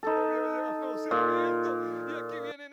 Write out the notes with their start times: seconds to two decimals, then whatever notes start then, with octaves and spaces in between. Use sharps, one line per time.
0.03 D#4 A4
1.11 A#2 F4